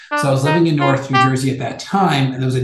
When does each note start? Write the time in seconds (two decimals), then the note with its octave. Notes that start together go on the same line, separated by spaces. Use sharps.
0.11 D4
0.46 D#4
0.80 F4
1.14 G4